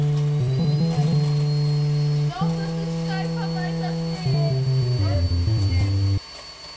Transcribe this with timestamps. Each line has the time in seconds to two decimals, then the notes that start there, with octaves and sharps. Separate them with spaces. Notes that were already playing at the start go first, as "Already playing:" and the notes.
Already playing: D3
0.40 B2
0.48 C3
0.59 E3
0.64 D3
0.80 E3
0.96 D3
1.07 E3
1.12 D3
2.41 E3
4.25 C3
4.34 D3
4.50 C3
4.66 C3
4.82 B2
4.98 G2
5.14 F2
5.30 F2
5.47 A2
5.57 G2
5.70 F2
5.81 G2